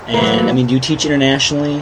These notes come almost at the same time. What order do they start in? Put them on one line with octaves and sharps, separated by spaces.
A#3 E3 F#3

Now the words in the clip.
And I mean, do you teach internationally?